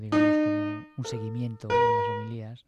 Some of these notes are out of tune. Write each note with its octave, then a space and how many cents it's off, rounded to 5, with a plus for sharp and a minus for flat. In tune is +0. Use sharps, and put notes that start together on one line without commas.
D#4 -35
A4 +40
A#4 +40